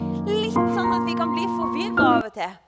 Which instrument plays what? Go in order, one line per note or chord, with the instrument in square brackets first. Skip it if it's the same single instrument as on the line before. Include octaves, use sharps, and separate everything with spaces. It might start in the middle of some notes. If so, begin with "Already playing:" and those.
Already playing: [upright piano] F#2 D#3 A#3
A#2 F3 A#3 C6
A#5
C6
C#6
A2 F3 C4 D#4 F6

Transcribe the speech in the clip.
litt sånn at vi kan bli forvirra av og til.